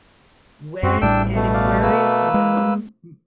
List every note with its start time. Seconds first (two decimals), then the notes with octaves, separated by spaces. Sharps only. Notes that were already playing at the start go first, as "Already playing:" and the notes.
0.83 F#2 C4 F#4
1.01 A1 A2 G3 D4 G5 E6
1.35 B2 A3
1.54 D5 F5
1.83 A#3 B4 E6
2.34 G#3